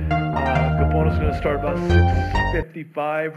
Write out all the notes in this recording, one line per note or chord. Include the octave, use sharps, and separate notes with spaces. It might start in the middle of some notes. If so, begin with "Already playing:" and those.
Already playing: D#2
D#3 F5
D#2 A#5
G5
D#3 F5
D#2
F2
G1
G1
F3
F2 G5
G1
G1 A#5